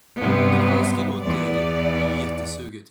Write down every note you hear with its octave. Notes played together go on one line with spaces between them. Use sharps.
G2 C3 F#3 G3 B3 C4
E2 B3 D5